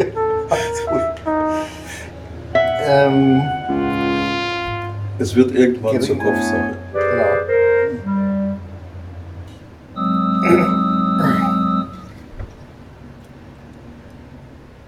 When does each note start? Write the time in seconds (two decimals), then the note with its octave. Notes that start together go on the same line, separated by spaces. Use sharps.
0.16 A4
0.53 A#4
0.87 E5
1.26 D#4
2.55 E5 F#5
3.69 C#2 F4
6.20 A3 B3 D4 E4 C#5 G#5
6.93 G4 G#4 B4 C5 D5
7.48 A#4 C5
8.04 G3
9.96 F#3 G#3 C4 D#6 E6